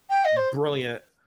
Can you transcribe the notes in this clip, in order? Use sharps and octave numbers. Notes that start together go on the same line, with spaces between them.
G5
D#5
C5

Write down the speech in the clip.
brilliant.